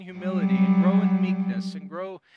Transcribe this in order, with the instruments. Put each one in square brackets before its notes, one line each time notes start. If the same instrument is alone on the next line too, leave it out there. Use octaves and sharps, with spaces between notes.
[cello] F#3 G3